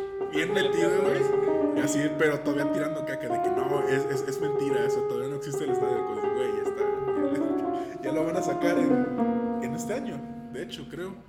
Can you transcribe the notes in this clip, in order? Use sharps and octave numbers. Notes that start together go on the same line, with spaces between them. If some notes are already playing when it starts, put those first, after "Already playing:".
Already playing: G4
G4
G4
G#4
G4
G#4
G#4
G4
G#4
G4
D#4
D4
D#4
D4
D#4
F4
F#4
G4
G#4
G4
G#4
G4
G#4
G4
F#4
G#4
G#4
G#4
G4
G4
G#4
G#4
G4
D4
C#4
D4
E4
F#4
F4
D#4
E4
F4
F4
D4
C4
B3
B3
A#3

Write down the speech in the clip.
Bien Ándale, metido, güey. Sí. Y así, pero todavía tirando caca de que no, es, es, es mentira, o sea, todavía no existe el Snyder Code, güey, ya está. Ya, ya lo van a sacar en, en este año, de hecho, creo.